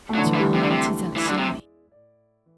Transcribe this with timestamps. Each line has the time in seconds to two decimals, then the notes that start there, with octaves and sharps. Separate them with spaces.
0.09 A3
0.15 F#3
0.18 D3
0.24 E3
0.35 E3
0.39 G3
0.54 C3
0.63 D3
0.70 C3
1.16 E3
1.26 D3
1.37 C3